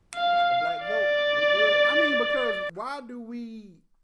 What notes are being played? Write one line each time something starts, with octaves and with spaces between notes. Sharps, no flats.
F5
D5